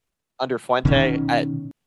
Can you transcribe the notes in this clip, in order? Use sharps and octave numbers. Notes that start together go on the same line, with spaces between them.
B2 D#3 C#4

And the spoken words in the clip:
under Fuente, I,